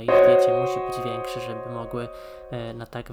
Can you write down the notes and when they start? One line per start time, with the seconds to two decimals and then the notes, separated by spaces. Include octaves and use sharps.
0.08 F#4 C5 C#5 D#5